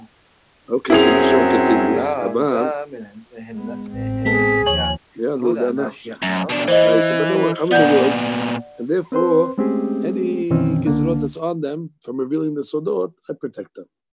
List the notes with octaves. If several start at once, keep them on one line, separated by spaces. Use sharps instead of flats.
F#2 C4 E4 G#4 F7
G#3 B3
A1 C4
G#3 B3 G#4 A4 B6
D#2 F3 C#5 G#5 F#7
F#2
B2 D4
E3 C5 D#5
A#2 B3 D5 F#5 G6
C4 B4 C5 C6
G#3 A3 C4 C#4 G4 G#4
F#2 B2 D#3 E3 C4 C#4
C#2 D3 A#3 D4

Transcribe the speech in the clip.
Okay, so Bishop continues. Yeah, yeah, no, they're not. Right, so, but don't worry, I'm in the world, and therefore, any gezerot that's on them from revealing the sodot, I protect them.